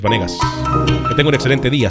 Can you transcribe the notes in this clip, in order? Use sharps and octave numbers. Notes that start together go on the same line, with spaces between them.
F2 D3 F3 A#5
B5
E6
E3 G3 A#3 D4 F#4 D#6
E6
C#3 E3 G#3 C4 F4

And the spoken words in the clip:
Vanegas. Que tenga un excelente día,